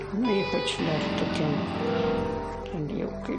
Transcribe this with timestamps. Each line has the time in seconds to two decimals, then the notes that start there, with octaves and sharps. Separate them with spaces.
0.25 G#4 B4
0.79 F2 A2 G3 D#4
1.74 E3 A#4 E5 A#5